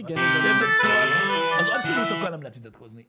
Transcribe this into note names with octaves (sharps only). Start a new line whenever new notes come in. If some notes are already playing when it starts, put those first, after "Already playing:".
C3 G4
G4
A4
B4
B2 A4
C3
A4
G3
B4
E3
D5
F#5
E3
E5